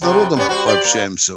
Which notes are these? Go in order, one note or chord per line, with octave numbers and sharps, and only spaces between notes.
F2 C3
G3 B3 C#4
G3 C4 F#4
G4 D5
A#3